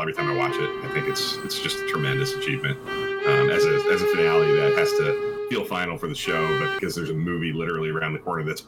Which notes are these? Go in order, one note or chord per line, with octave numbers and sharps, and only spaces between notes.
F4
G4
G4
G4
G4
G#4
G#4
G4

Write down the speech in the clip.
Every time I watch it, I think it's it's just a tremendous achievement. Um, as a as a finale that has to feel final for the show, but because there's a movie literally around the corner that's